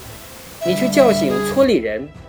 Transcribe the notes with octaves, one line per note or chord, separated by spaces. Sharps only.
D3 G3 E5
E5
G#4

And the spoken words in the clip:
你去叫醒村里人，